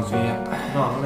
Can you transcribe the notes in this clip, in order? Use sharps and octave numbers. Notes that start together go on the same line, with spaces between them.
F#3 A#3 F#4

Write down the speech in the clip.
via. No, non